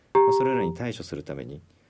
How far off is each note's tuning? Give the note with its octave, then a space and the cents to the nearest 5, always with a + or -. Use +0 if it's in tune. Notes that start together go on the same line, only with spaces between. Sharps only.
G4 +10 A#5 +0